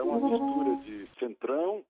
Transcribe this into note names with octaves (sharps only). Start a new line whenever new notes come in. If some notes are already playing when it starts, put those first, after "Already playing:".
F4
A#3
C#4
A#3
C#4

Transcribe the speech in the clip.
uma mistura de centrão